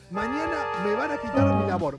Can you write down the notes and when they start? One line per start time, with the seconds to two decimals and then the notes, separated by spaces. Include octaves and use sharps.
0.16 G#4 A#4 D5 A5
1.34 G2 C#4 D#5